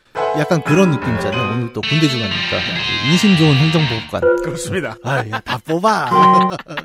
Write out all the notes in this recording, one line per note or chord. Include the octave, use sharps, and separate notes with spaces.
A4 B4 C5 E5 F#5 G#5
E1 G3 D4 E6 G#6 D#7
F1
G4 C#5
B2 C5 D#7 F#7
A3
F3 G3
G#4 C5
A#3 G4
D#3 A#3
F4 B4 C5
F#3 A#4 G5 C6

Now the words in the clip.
약간 그런 느낌 있잖아요. 오늘 또 군대 주간이니까 네. 인심 좋은 행정보급관. 그렇습니다. 아, 야, 다 뽑아.